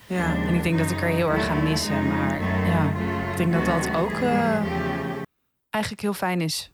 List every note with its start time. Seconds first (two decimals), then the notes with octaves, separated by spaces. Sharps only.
0.16 D#2 C#3 F3 G#3 D4
0.72 F#2 C#3 F#3 D#4
1.28 D#2 D3 F#3 A3 E4
1.84 F2 C#3 F3 G#3 D#4
2.39 F#2 D#3 F#3 A3 D#4
2.95 F#2 C#3 F#3 A3 F4
3.51 D2 C3 D#3 F#3 A3 F#4
4.06 G#2 E3 G3 G#4
4.61 E2 C#3 F3 A3 G4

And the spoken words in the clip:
Ja. En ik denk dat ik er heel erg ga missen. Maar ja, ik denk dat dat ook eh, eigenlijk heel fijn is.